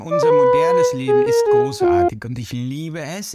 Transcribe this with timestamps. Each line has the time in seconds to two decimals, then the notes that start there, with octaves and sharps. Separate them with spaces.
0.10 D5
0.23 A#4
0.30 B4
1.07 G#4
1.26 A#4
1.46 G#4
1.80 F#4
1.84 F4